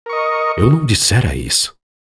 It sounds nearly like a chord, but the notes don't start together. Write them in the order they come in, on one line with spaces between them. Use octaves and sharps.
A#4 C#6 D#5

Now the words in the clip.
Eu não dissera isso.